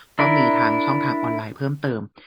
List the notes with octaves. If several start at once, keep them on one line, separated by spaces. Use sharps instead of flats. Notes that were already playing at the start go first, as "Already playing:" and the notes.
D4 E4 A#4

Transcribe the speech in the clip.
ก็มีทางช่องทางออนไลน์เพิ่มเติม